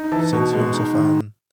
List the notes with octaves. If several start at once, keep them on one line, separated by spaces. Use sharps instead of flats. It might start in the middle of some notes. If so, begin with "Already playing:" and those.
Already playing: D#4
E3 A5
B2
G#3
D#4
D#3